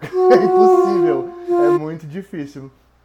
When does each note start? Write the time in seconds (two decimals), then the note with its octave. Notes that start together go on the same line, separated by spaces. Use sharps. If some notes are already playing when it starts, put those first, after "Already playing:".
0.13 F#4
0.33 F4
0.42 F#4
0.73 F4
1.47 F4